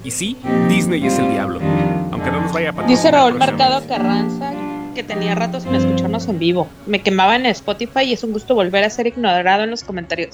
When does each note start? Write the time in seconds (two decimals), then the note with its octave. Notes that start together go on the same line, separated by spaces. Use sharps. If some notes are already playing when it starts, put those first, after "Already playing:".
0.43 A#2 F3 C4 D#4 G4
1.00 G#2 G3 C4 F4
1.59 F2 D#3 G3 D4 F4
2.17 F2 D3 G#3
2.75 G#2 F3 G#3 D#4
3.34 D#3 G3 A#3
3.92 F3 A#3 D4 G4
4.50 G3 D4 F4
5.07 F3 G#3 D#4 G4
5.65 G2 F3 C4 F4 C5